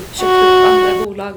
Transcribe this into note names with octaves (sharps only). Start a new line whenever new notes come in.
F#4